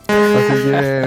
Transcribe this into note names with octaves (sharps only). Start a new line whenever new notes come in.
G#3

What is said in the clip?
Así que